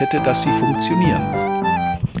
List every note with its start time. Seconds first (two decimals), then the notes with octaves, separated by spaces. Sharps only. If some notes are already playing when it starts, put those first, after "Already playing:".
Already playing: G5
0.17 A1
0.46 A2 A5
0.61 A5
0.71 G5
0.75 A2 A5
0.90 A#5
1.04 G1 A5
1.19 G5
1.33 G3 F5
1.47 G5
1.62 F2 A5
1.77 G5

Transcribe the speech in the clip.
hätte, dass sie funktionieren.